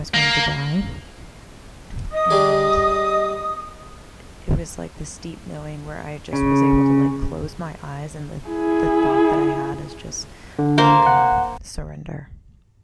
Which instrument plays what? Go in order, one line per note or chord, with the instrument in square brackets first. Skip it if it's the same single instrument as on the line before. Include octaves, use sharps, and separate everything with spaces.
[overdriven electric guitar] A#3
[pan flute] D#5 [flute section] D#6
[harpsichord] G3 D4 G#4
[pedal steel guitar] C#3
[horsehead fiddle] E4 G#4
[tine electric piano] D3
[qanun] A#3 A#4 C5
[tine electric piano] F#5